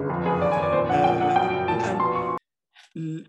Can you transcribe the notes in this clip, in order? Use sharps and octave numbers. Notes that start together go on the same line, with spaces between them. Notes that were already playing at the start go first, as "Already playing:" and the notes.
Already playing: G1
F2
F#1 G#4
D#2 D5
G#5
F1
D5
A#2 C5
A#1 F#5
A#2 G5
A#1 F#5
F#2 G5
F#1
A#2 A5
A#1 A5
B2 C6
C#6